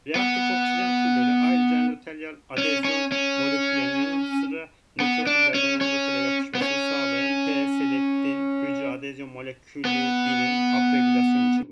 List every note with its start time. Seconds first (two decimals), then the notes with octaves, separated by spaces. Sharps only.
0.16 B3
2.58 C#4
2.85 C#4
3.12 C#4
5.00 B3
5.27 D4
5.54 C#4
5.81 C#4
6.55 B3
6.62 C#4
9.85 B3